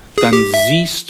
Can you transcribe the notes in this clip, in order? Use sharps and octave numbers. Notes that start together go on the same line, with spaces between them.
G#4
G4
E5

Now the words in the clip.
dann siehst